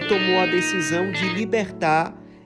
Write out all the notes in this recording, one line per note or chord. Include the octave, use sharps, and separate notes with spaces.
D4
D#4
D4
D#4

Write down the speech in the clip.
tomou a decisão de libertar